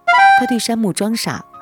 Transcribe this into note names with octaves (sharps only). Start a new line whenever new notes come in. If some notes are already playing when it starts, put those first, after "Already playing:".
F5
B5
G5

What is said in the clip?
他对山姆装傻，